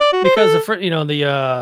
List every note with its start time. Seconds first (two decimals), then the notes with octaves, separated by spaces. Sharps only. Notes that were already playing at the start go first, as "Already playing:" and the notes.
0.01 D5
0.13 F#4
0.25 C5
0.37 A4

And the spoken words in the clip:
because the you know the uh,